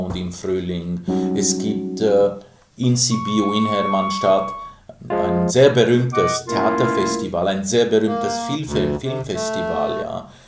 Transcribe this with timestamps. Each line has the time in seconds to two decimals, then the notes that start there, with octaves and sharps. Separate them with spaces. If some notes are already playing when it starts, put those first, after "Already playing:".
1.08 F#3 G3 C#4 D#4 F#4
3.12 C#6
5.10 F3 G#3 F4
6.13 D#5 F#5 D6
6.48 A3 A#3 C#4 E4 F4 A#4
8.06 A#3
8.65 D2
9.03 C3
9.33 A3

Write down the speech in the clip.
und im Frühling. Es gibt äh, in Sibiu, in Hermannstadt, ein sehr berühmtes Theaterfestival, ein sehr berühmtes Filmfestival. Ja.